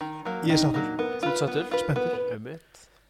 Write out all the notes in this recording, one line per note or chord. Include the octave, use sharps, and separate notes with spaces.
D#3
F#3 A#3
D4
D#3 D#4
F#3 A#3
B3 A#4
F4 B4
B3
F4 B4
B3 B4
B4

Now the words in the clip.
ég er sáttur, þú ert sattur spenntur Einmitt.